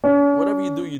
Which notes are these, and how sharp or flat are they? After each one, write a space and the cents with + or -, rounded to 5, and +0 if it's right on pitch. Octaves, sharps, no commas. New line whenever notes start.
C#4 +45